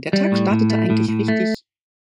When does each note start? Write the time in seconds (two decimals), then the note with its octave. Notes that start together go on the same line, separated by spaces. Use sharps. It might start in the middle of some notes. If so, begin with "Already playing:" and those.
0.13 G3
0.32 A2
0.51 A2
0.70 A3
0.90 A2
1.08 A2
1.28 A3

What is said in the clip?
Der Tag startete eigentlich richtig